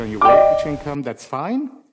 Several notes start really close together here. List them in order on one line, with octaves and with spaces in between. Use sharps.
D6 G5 D5 D#5